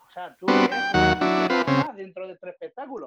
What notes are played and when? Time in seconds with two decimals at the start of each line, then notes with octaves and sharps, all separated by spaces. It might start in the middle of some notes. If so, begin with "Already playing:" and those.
0.48 G3 B3 C4 D4 F#4
0.72 G5
0.94 D#2 F#3 F#5
1.21 F#3 D4 E4
1.50 C4 F4 B4
1.67 C#3 C4